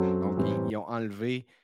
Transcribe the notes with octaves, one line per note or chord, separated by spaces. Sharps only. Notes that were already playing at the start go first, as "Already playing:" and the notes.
Already playing: F#2 F#3 C4 F#4 A4
A2 E3 G3 C4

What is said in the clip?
Donc, ils ont enlevé